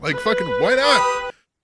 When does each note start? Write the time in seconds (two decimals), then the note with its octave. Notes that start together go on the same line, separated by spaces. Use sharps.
0.12 B4
0.84 G4 B4 B5 D#6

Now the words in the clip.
Like fucking, why not?